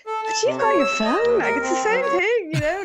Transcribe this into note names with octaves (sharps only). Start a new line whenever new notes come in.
A4
A5
C3
C#5
E6
D#5
D#2
A#4
C4
F#3
C#5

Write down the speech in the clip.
but you've got your phone. Like it's the same thing, you know.